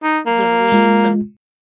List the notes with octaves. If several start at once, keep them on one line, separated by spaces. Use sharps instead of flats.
D#4
A#3
G#3 F4